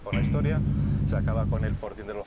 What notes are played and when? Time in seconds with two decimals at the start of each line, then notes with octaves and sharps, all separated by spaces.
0.12 G1 C#2 A#2